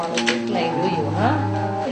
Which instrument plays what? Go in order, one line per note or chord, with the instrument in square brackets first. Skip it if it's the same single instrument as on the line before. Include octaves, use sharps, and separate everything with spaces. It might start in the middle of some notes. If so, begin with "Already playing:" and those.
Already playing: [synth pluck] G#5
[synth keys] A#2
A#2
[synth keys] B3 [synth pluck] G5
[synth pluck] G#5
[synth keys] E3 [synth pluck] A5
[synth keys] G#2 [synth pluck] G#5
[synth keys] G#2 [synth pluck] G5
[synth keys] G3 [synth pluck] G#5
[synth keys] G#3 [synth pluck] G5